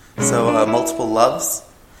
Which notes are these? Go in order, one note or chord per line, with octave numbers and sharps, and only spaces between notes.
B1 G#3 C#4
D4
E4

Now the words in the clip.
so uh, multiple loves.